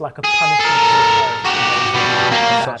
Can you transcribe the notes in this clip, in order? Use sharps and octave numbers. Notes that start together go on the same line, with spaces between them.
G#4
A4 A#4
F#4 G4
B2 G3
A#3